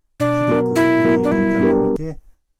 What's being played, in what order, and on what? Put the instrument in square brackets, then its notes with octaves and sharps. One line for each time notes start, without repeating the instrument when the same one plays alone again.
[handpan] B2 [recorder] D4
[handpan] F#3 B3 F#4 A#4
[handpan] B2 [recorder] E4
[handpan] F#3 B3 F#4 A#4
[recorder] D4
[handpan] G3 [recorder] E4
[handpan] B3 D4 G4 A#4